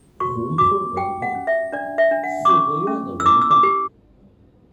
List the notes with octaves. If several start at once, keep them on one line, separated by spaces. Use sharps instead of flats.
F#4 C#6
F#4 D6
G4 G5
F#5
C#4
E5
D4 D5
E5
D4
F#5
D6
C#4 C#6
C#4
E6
E4 D6
E6
D6
G4